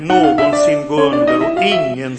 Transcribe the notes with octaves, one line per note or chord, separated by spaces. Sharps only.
D#4 F#5
F5
D4 E5
D5
C#4 C#5
D4 D5
E4
D#4 D#5
E4 E5
F#4 F5
E5